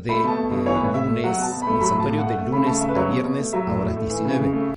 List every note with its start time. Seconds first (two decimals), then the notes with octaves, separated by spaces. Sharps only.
0.09 A3 B5
0.23 B2 A5
0.37 A3
0.51 B2
0.66 E3 C#5
0.74 B4
0.81 A2 C#5
0.94 A2 E5
1.09 A3
1.24 F#3 F#5
1.38 B2 A5
1.52 B2
1.62 A3 B5
1.81 F#3 B5
1.95 A2
2.00 A5
2.09 A2
2.19 A3 F#5
2.38 A3
2.52 C#3 B5
2.66 A3 A5
2.81 C#3 E5
2.89 B4
2.95 F#3 C#5
3.10 B2
3.24 B2
3.39 A3
3.53 F#3 E5
3.67 A2
3.81 A2
3.96 A3
4.10 E3
4.25 C#3
4.39 C#3
4.53 A3